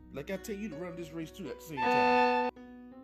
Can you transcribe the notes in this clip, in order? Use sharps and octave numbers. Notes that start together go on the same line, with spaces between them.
B3 A5